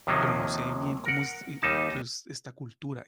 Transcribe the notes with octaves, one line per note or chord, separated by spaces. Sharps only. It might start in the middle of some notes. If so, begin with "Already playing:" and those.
D#2 C3 D#3 F3 F#3 A#3
A#4 F#5
D#2 G3 D#4 A5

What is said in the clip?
pero no sé bien cómo es pues, esta cultura.